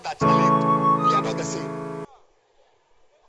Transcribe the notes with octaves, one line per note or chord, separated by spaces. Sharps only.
C#3 E3 A3 C#4 C#6
C#6
D#6